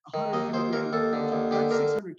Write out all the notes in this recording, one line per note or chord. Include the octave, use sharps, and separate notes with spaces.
D#3
D#2 D#5
D#2 C5
D#2 A#4
D#2 A4
D3
D#2
D3 G4
D3 A#4